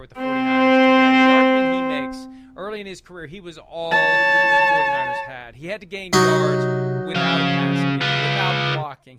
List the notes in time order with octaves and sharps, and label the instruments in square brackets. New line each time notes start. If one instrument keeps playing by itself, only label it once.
[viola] C4 C5
[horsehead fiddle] C#5 A5
[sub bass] C3 [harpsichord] F#3 D#4
[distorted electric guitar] C#3 F5 [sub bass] F3
[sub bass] C#3 [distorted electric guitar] F4 B4